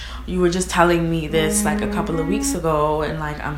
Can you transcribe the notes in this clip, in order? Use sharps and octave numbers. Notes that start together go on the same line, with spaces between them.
G#3
C#4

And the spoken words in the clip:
you were just telling me this like a couple of weeks ago and like I'm